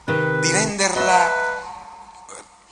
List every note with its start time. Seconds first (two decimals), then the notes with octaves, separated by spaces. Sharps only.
0.08 C3 D#3 B4
0.96 B4 D#5 E5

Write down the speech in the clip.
di renderla, eh,